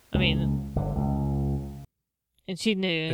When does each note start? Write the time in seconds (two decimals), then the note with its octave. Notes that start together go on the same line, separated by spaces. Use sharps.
0.14 C#2
0.76 G1 D3
0.95 C#2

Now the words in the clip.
I mean, and she knew.